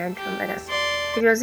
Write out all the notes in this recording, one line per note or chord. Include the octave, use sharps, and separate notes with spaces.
G4
D5 C6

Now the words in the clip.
انجام بدم. جز